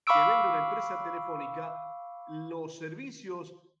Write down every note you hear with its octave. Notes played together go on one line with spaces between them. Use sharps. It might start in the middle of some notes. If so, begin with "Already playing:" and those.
F5 B5 C#6 D6 E6 D7